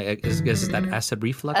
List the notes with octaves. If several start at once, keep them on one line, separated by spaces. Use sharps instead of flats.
G2 D3 E3
G3
F#3
F3
F#3